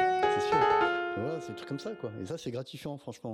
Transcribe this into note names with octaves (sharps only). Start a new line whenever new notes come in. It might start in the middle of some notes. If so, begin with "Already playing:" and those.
Already playing: F#4
G#4
A4
G#4
A4
F4